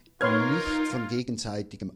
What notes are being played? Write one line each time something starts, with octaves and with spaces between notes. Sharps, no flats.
D#4 F4 A#4 B4 C#5 C6 F6 G#6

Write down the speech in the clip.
nicht von gegenseitigem